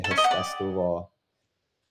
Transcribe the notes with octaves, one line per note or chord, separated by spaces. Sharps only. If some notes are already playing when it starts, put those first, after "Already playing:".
A4
C#4
D#5
F#5
D5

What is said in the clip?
höstas. Då var